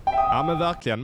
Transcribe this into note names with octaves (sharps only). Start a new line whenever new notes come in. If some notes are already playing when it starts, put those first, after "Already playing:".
G5
E5
D#6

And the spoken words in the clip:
Ja men verkligen,